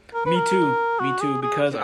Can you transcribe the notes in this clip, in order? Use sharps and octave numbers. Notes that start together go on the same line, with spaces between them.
A#4
B4
A#4
F#4
G#4
G#4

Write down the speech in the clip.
Me too. Me too. Because Okay.